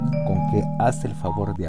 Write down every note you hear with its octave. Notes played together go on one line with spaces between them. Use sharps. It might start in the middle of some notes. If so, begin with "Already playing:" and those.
Already playing: C3 D#3 G3 A#3
D5
G#5
G#5
C3 D#3 G3 A#5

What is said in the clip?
con que haz el favor de